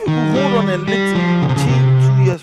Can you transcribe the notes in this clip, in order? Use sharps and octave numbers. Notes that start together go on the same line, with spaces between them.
D#3
G3
G3
F3
C#3
C3
C#3
C3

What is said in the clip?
you could hold on a little, you could change two years